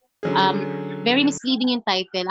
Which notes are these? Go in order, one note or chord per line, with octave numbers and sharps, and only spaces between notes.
D3 F#3 C#4 G#4